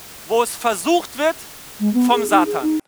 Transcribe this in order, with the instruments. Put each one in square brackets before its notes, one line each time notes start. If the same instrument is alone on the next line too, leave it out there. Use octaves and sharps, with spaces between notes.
[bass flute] G#3
B3
G#4
D#4
G#4
D#4